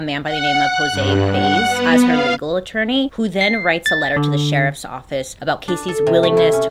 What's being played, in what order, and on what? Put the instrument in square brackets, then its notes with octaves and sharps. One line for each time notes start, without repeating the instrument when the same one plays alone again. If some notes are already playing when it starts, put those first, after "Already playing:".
[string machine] F#5
F#6
G2
F#5
B3
F5
[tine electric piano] C7
A6
D3
[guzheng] D4
A4
C3
A3
E4
C#4